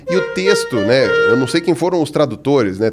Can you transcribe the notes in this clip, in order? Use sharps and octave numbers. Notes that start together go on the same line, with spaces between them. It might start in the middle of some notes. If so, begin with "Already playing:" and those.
C5
A#4
A#4
D5
C5
A#4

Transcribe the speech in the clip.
E o texto, né? Eu não sei quem foram os tradutores, né?